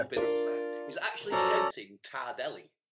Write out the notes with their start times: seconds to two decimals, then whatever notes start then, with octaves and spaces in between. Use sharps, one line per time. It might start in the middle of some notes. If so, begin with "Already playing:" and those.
0.16 D4 F4 A#4 D5
1.32 F#2 F3 C#4 A4 D5 A#5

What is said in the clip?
pumping, he's actually shouting Tardelli